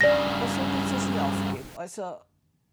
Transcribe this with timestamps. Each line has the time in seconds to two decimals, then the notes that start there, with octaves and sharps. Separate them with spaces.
0.01 G2 C#3 D5 A#6